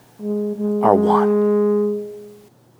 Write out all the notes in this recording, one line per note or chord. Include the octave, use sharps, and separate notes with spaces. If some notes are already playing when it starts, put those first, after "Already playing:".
G#3
G#3
G#3